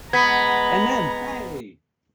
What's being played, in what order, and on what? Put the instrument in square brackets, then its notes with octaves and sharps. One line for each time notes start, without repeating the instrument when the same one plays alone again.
[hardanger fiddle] G#3 A#5 [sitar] B3 [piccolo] B5 [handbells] G#6 B6